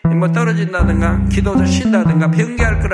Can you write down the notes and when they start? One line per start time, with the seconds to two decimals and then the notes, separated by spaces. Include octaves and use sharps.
0.05 E3
0.79 A#1 F2 G3
1.55 F2 F#3 C4
1.85 A3
2.05 D#3 E3
2.59 G1 D#2